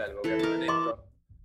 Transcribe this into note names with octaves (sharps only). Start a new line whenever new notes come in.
E3 A4
A#4 A5
D#5 A5 C6 D6